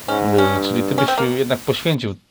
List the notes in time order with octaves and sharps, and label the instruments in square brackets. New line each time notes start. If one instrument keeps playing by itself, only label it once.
[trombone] G#2 [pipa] C#4
[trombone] G2 [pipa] C#4
[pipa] C#4
C4
A#3